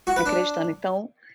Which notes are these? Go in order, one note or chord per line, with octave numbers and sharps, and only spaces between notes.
F#4
B4
D4